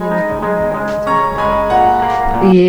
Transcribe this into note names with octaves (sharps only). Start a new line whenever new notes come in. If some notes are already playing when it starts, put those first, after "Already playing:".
Already playing: G#3 A#4 G#5 B5
D#4
G#3
G#3
C#4 A#5 C#6
G#3 G#5 B5
A#2 F#5 A#5
A#3
A#2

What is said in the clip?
Gina Jaramillo me la mansión, me cago. Y